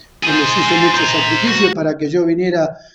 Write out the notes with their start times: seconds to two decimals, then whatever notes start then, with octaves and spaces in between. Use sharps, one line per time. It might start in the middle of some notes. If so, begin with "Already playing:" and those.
0.23 G#4 C5
0.95 C5 A#5
1.48 F#4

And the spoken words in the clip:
donde se hizo mucho sacrificio para que yo viniera